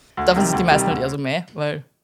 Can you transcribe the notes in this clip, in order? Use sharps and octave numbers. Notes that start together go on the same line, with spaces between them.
D2
C3 D#3 G3
D2
C3 D#3 G3
D2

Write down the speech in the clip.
Davon sind die meisten halt eher so meh, weil,